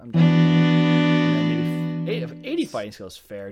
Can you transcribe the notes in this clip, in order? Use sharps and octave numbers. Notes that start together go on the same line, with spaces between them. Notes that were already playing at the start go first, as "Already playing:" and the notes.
E3 B3 D4 F#4